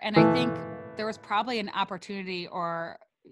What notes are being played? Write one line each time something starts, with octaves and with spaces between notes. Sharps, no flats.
E3 A3